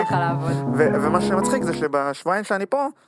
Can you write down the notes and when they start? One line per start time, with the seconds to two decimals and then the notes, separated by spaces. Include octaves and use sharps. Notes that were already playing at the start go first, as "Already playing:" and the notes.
Already playing: A5
0.10 C#3
0.29 C#3
0.48 C#3
0.67 B2
0.86 G#3
1.04 C#2
1.23 G#3
1.42 B3 B5
1.60 C#2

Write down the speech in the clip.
לך לעבוד. ומה שמצחיק זה שבשבועיים שאני פה,